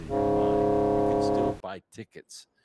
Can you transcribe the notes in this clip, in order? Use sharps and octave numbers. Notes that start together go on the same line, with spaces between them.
G#2 C#3